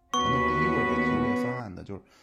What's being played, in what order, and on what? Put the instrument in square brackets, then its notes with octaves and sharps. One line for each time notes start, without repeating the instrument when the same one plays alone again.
[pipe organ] D#2 [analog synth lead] B3 [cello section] C#4 F#4 B4 [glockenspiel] C#6